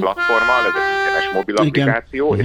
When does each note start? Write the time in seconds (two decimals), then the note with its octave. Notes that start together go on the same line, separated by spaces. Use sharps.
0.18 F4
0.75 G4